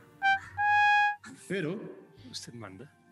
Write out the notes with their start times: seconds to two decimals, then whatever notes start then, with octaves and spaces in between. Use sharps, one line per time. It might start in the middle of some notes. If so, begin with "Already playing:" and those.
0.23 G5
0.59 G#5